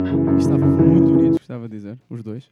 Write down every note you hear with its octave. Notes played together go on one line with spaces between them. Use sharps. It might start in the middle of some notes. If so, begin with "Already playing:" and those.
Already playing: F#2
C#3 E3
F#2
C#3 E3
F#2
C#3 E3
F#2
C#3 E3